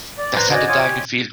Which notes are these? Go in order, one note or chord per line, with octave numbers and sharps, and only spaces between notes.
D5
B4 C5 A#5
F#4 D5 D#5 G#5
F4 C#5 G#5 D6 D#6
G4 G#5